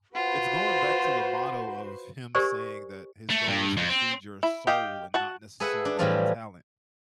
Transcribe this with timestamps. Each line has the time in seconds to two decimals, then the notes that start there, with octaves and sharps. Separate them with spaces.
0.15 F4 F#4 B4 C5 F#5
2.35 G4 A#4 C5 D5 G#5 C#6
3.30 A3
3.48 G2
3.77 F2
3.89 C4
4.43 E4
4.67 G4 D#5 F5 G5
5.14 F#4 F#5 A5
5.60 G#4 A4 B4 E5 F#5
5.85 D4
5.99 A2 E3 F3 G3 D4 F4